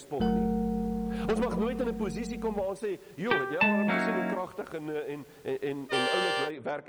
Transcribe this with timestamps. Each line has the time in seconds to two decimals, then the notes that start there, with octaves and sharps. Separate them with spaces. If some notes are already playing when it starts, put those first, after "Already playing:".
0.20 G1 F#3 A3 A#4 F#5
3.31 G4
3.61 G#3 A5
3.88 F#3 A#3 C#4 D#4 E4 F#4
5.91 G4 A#4 C5 D5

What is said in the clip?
spog nie. Ons mag nooit in 'n posisie kom waar ons sê, "Jo, het jy al dan gesien hoe kragtig en en en en, en oulik werk